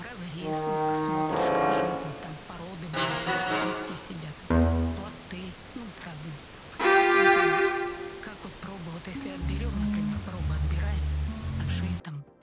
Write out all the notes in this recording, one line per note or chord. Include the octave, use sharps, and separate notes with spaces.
D#3
D#2 G#2 D3 E3 F3 C#4
C3 E3
A#3
F#3 B3 F#4
G#2 F#3
E2
F4 G4
C#4
C#2
G#3
F#2
D2
A3
F1
F2